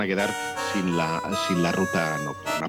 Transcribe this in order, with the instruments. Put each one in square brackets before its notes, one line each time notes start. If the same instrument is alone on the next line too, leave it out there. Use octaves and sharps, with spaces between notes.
[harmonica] A#4 F#5
C4 A#4 C#5
B4
E4 D#6
C#5
D4 D#4 E5